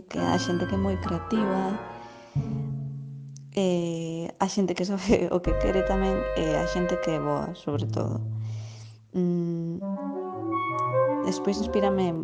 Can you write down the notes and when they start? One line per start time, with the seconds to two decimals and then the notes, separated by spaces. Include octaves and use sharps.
0.16 A1 C4 C#4 G6
0.65 F2 B5
1.04 D#3 G#5 D6 E6
1.35 F#3 A3 C4 G#5
1.68 A#2
2.36 C#3 A3
5.46 G1 C5 D#5
7.73 A2
9.80 G3
9.96 C#4
10.14 F#4
10.34 A2
10.52 C#6
10.69 B2
10.93 C5
11.07 D4
11.30 F#4
11.54 D#2
11.67 C5
11.92 C3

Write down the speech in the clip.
que a xente que é moi creativa, e a xente que sabe o que quere tamén e eh, a xente que é boa, sobre todo. Mm, despois inspírame